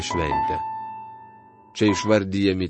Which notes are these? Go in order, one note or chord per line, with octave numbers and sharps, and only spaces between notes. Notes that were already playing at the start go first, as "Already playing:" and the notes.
Already playing: G#5
B5
A5
B5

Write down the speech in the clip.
šventę. Čia išvardyjami